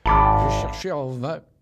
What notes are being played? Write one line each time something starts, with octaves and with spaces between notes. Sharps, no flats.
G#1 A5 B5 D6